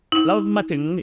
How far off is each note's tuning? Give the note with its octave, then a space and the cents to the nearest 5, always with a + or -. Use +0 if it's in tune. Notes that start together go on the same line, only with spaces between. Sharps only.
D#4 +45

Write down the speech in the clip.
เรามาถึง